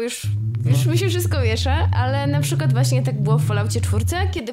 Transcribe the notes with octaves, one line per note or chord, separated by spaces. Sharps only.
G#2
A2
A#2
B2
C3
B2
A2
G#2
F#2
F2
E2
F#2
G#2
A2
C#3
D3
C#3
C3
B2
C3
C#3
C#3
D3
A2
G#2
F#2
F2
F2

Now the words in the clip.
już, no. już mi się wszystko miesza, ale na przykład właśnie tak było w Falloutie 4, kiedy